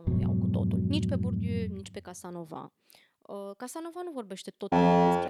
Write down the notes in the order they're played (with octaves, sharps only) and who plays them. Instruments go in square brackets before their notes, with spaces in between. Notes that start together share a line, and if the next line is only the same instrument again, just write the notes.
[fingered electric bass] F2 G#2 B2 F#3
[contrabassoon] F2